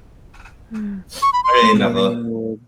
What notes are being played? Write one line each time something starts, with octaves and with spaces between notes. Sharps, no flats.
C#6
B5
C6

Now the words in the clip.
Ay, nako.